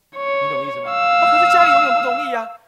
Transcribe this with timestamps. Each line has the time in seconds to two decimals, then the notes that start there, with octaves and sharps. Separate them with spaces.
0.17 C#5
0.90 F5 E6